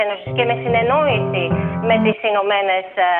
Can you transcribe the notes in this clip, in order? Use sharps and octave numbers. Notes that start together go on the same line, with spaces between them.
C3
F2
C3
F2
A3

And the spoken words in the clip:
Ένωσης και με συνεννόηση με τις Ηνωμένες